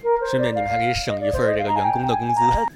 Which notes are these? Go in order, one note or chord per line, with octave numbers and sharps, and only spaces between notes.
A#4
C5
D5
F5
D#5
D5
C5
D#5
F5
A#5
G#5
G5
G#5
A#5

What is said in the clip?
顺便你们还可以省一份儿这个员工的工资。